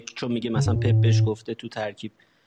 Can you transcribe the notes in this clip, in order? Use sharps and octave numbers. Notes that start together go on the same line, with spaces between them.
C#3
G2
A#2
A2